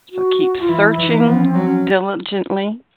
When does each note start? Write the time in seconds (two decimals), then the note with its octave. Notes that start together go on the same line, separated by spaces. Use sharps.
0.11 F#4
0.60 F4
0.68 E3 E4
0.88 E4
0.98 E3
1.07 D#4
1.21 A#3
1.27 F3 B3
1.36 C#4
1.45 C4
1.55 F#3
1.59 D4
1.65 C#4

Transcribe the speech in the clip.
So keep searching diligently,